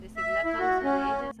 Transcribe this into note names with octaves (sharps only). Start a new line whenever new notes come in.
E5
E4
F#4
C#4